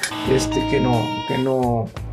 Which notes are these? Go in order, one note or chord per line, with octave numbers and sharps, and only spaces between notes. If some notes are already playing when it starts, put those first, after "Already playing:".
A2 E3 D#4
A#4